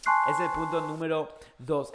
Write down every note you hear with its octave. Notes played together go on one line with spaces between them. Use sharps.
G#5 A5 C6 C#6 F#6 C7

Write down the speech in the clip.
es el punto número dos.